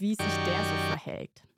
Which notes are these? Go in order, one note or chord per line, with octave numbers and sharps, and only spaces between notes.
F#2 D#3 G4 D5 C#6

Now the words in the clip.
wie sich der so verhält.